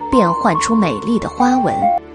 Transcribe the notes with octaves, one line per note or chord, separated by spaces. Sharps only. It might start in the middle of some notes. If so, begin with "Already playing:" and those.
Already playing: A#5
C6
C#6
G5
F5